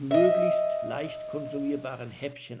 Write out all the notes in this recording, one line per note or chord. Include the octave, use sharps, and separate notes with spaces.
D#5 E5